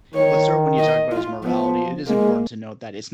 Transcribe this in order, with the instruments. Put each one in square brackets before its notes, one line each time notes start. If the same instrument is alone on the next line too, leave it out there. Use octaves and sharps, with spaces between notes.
[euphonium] D#3 [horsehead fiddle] C#5
[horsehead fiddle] D#5
F4
[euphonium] F3 [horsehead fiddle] B3
[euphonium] G#3 [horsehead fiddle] A#3